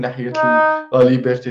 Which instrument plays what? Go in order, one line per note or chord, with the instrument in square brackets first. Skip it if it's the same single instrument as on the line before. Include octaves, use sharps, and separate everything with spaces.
[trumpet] D#4